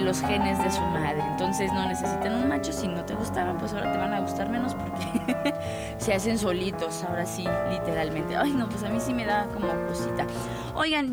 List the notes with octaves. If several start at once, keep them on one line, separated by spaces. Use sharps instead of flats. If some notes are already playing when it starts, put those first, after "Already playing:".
Already playing: C3 D#3
E2 F#5 G#5
G5 A5
G3 G5 A5
G#5 A#5
D#3
G#5 A#5
C3
G5 A5
E2 G#5 A#5
F#5 G#5
G3 F#5 G#5
E5 F#5
C#3 D5 E5
F#2
G1
E3
C#3 D#5 F5
F#2
G1
E3
E3 D5 E5
A2
A#1
G#3
E3
A2
A#1 D5 E5
G#3
F3
A#2
E5
B1 C#5 D#5
A#3
F3 C5 D5
A#2
B1